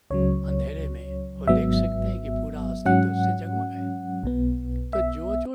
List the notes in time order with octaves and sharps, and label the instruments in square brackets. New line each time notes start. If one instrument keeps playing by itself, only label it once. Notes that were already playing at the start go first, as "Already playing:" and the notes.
[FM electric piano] C#2 C#3 F#3 C#5
G#1 G#2 F#3 B3 E5
G#2 F#3 C#4 F#5
B1 B2 B3
E5